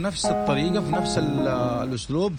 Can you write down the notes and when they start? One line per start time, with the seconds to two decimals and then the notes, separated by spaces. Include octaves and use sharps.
0.24 G#3 D#5 F#5
0.48 G#3
0.69 F3
0.92 G#3 F5 G#5
1.15 C3
1.38 D#4
1.61 C4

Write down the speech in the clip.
نفس الطريقة في نفس ال- الأسلوب